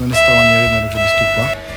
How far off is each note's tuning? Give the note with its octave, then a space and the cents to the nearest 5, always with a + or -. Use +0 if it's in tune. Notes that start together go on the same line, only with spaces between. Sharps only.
E5 +5
E5 +0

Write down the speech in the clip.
to nestáva ani jeden rok, že by stúpla,